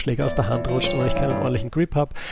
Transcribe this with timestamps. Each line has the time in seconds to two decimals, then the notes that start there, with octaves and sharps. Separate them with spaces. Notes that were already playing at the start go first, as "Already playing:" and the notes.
0.21 E2 D5
0.37 E2
0.53 E2
0.68 F3
0.84 G2 C#5
1.00 E3
1.15 G2
1.30 G2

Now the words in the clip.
Schläger aus der Hand rutscht oder ich keinen ordentlichen Grip habe.